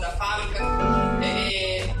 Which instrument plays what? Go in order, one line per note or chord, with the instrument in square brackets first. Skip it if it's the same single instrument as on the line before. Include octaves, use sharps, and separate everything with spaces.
[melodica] B3 A4 [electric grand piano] A6 D#7
[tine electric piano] G1 G3 A#3 [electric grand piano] C#5 D5 F6